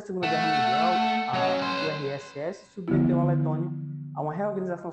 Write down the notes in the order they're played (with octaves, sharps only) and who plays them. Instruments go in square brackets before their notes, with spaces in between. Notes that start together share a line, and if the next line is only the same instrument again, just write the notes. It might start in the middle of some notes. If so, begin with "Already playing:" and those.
[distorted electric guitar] A3 [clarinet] F#5
[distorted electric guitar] F#3 C#5 [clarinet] C#4
[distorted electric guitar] B4 C6
[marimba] D3 E3 F3 B3 E4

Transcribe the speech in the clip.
Segunda Guerra Mundial, a URSS submeteu a Letônia a uma reorganização